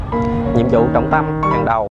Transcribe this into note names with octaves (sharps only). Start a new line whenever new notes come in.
A#3 B5
C#4
D#3
D#3
G3 C#6
B5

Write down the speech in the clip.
nhiệm vụ trọng tâm hàng đầu.